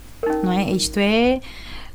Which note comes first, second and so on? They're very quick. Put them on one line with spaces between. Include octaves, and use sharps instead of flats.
A#4 D#4 C#4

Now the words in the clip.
Não é? Isto é.